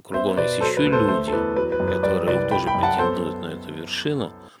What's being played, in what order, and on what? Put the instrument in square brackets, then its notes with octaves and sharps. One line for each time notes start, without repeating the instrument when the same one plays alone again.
[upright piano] B3 C5 E5
B2 B4 D5
F#3 A4 C5
B4
D2
A4 C5
A3 A4 C5
A4
E2 B4
F#3 B4
B4
F#2
B4
G3 B4 D5
C2 B4 D5
G3 G5 B5
G5 B5
F#2
F#5 A5
B3 A4 C5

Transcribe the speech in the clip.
кругом есть еще люди, которые тоже претендуют на эту вершину,